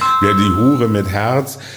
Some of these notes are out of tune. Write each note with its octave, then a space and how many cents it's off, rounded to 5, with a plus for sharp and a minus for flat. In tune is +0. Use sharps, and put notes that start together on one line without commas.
C6 +0 E6 -15